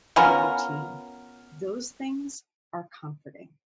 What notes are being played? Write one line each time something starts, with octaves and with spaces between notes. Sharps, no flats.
B3 C#4 F4 A#4